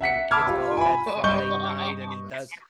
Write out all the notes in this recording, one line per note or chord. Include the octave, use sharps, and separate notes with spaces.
E5 F#5 B6 C#7
A5 B5 D6 E6 F6 G#6
F4 G4
G#5 B5
G2 D#5 C#6 G6 G7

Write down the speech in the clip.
when the kids go to oh. bed Friday night and he does